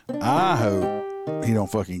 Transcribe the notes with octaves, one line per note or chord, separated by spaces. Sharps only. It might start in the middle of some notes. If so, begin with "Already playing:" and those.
C4
D4
D#3 F4
D#4
G#2 G4
D#3